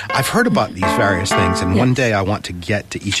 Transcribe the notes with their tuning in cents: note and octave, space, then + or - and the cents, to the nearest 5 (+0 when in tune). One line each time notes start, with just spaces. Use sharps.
C5 +40 F#5 -40
A3 +0 D4 -40 C5 +10
A3 +0 G4 +0 F5 +30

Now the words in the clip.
I've heard about these various things, and one day I want to get to each